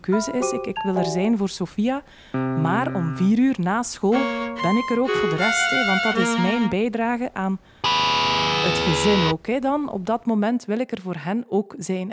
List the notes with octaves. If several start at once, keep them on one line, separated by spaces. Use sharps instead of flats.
E5 B5 F6
F#4 G4 C5 G5 D6 D#7
A5 G#6 F7
F#4 G4 D5 E5 F#5 G#5
C3
A#3 C#5
C6
F#4 G#4
F5 F#5
A#3 A#4
G#4 B4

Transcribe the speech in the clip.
keuze is. Ik, ik wil er zijn voor Sophia. Maar om vier uur na school ben ik er ook voor de rest. Hè, want dat is mijn bijdrage aan het gezin ook. Hè, dan. Op dat moment wil ik er voor hen ook zijn.